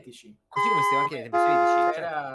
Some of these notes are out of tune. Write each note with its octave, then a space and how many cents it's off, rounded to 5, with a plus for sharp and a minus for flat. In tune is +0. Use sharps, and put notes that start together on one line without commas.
G#4 -35 C6 -45
F4 +0 G#4 +20